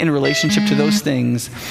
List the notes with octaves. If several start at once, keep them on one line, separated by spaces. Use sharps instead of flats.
E5
G#3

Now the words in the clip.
in relationship to those things,